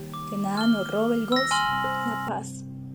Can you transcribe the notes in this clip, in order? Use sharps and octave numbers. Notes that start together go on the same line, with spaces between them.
D6
F6 G7
E6 A#6
G#5 C6 F6 F#7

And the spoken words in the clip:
que nada nos robe el gozo, la paz.